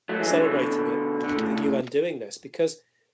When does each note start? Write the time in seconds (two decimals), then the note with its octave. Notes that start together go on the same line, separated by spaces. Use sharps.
0.09 F#3 A3
0.20 E3 G#3
0.30 D3 F#3
0.41 C#3 E3
0.51 B2 D3
1.24 D3
1.35 A2 C#3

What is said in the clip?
celebrating it, the UN doing this, because